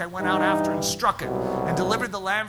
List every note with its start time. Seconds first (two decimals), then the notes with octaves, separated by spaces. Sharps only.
0.19 G2 E3 G3 D#4
1.22 C2 B2 F#3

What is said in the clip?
I went out after and struck it, and delivered the lamb